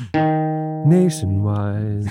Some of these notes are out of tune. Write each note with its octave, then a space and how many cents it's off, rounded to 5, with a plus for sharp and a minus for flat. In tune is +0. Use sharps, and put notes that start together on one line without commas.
D#3 +5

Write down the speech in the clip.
nationwide.